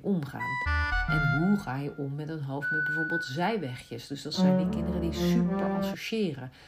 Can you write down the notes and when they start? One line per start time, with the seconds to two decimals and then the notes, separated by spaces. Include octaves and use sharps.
0.40 B5
0.66 D#2 D4
0.92 E1 F#5
1.08 D#3 F5
2.62 F#6
4.35 F#3
4.68 D2
5.16 F3
5.48 G3